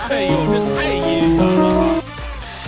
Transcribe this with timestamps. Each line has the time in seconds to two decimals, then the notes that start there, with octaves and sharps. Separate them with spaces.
0.10 C#4
0.29 D#3
0.47 G#3
0.65 C#3
0.84 C#3
1.02 E4
1.20 E3
1.38 F#3
1.57 D#4
1.76 E4